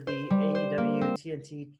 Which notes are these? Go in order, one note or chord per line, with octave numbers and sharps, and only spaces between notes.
C5
G3
C5
A#3
C4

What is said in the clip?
the AEW TNT